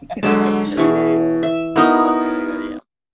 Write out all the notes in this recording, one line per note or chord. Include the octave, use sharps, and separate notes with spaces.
D3 F#3 G#3 A5
B2 E3 C#6
E5
B3 D#4 E4 F#4 A#4